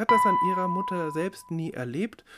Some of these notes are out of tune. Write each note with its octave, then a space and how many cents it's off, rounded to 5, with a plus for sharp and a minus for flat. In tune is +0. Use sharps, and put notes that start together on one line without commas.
B5 +15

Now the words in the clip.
hat das an ihrer Mutter selbst nie erlebt